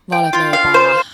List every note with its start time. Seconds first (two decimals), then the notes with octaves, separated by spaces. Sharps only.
0.12 G5
0.33 F4
0.53 F5
0.74 C5